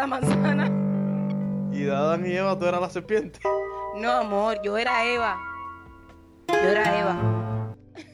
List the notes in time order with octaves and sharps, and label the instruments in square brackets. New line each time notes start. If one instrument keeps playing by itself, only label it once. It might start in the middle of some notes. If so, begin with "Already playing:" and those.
[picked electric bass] D3 G3
[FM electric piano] G4 D#5 B5
D#5
B5 C#6 F6
[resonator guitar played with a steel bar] F4 G#4
F3
[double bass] A2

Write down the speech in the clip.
la manzana. Y de Adán y Eva, tú eras la serpiente. No, amor, yo era Eva. Yo era Eva.